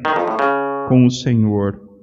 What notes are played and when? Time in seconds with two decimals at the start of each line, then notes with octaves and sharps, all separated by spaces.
0.05 D#3
0.16 F2
0.27 A2
0.39 C#3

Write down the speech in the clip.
com o Senhor